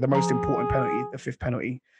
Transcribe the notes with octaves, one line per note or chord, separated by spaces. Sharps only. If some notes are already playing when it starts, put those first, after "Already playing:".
F3 G#4 A#5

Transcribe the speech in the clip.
the most important penalty, the fifth penalty.